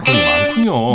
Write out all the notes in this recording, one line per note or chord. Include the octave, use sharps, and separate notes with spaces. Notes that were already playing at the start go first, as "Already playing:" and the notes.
C4
D4